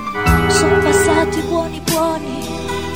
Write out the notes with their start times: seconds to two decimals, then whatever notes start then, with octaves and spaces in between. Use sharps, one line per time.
0.14 G#2 G#4 F#5 B5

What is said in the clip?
Sono passati buoni buoni,